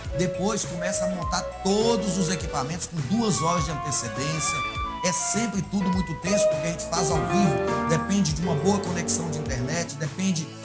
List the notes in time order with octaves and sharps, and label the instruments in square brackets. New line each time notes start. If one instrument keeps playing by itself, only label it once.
[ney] C#5
D#5
C6
C#5
F#5
G4
C#5
A#4
B4
[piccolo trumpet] G4
C#6
F4
C#5
D6
B5
F5
[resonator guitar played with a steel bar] B4
D#5
G4
F3
F4
G3
A#3
[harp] G1 [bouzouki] C#3 D#5 [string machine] A#3 [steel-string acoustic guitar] G4